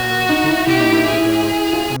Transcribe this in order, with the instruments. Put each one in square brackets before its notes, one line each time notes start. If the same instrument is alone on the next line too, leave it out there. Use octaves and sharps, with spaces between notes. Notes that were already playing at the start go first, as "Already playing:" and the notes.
Already playing: [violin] F#4
[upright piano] D#4
E4
[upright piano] E4 [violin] G4
[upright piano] D#4
E4
[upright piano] E4 [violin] G#4
[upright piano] F4